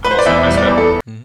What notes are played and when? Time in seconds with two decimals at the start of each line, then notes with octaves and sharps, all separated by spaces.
0.05 B4
0.11 C5
0.19 D5
0.26 E2 E5
0.47 G3
0.57 D5
0.67 E2
0.78 A4